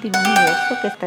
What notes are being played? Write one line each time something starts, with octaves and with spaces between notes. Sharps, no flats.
F#5
G4
G5
F#5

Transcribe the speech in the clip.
de un universo que está